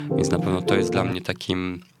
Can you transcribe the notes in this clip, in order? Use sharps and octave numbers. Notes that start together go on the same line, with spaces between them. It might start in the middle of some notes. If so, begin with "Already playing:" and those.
Already playing: D3
F3 C4 G4 A#4
F3
A#3 F4 A4
A#2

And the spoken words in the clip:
Więc na pewno to jest dla mnie takim